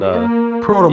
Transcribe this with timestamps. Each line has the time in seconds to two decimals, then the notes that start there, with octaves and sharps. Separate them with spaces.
0.12 A#3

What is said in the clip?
No. Protomorph.